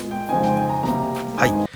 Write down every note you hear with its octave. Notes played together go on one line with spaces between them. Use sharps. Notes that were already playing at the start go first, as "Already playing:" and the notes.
Already playing: A#2 G#3
G5
F2 C#3 G#3 C4 D#4 G#5
G5
G#5
A#5
C3 G3 A#3 A#5
G2 D#3 G#3 C4 D#4 G#5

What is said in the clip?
はい。